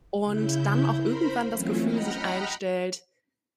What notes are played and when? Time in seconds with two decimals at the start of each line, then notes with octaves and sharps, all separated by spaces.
0.24 C#3 E4 G6
0.93 A#4 C5 B5
1.51 E3 F#3 A3 C4 C#4 F4
1.82 D#5 F#5 G5 A#5 B5 F6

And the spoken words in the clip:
Und dann auch irgendwann das Gefühl sich einstellt,